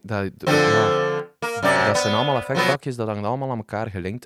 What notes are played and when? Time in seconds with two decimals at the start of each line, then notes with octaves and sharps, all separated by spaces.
0.47 D3 F3 C4
1.42 A#3
1.63 F#2 C3 D5
1.95 B3
2.55 F3 F#3 B3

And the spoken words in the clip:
Dat, ja, dat zijn allemaal effectbakjes, dat hangt allemaal aan elkaar gelinkt.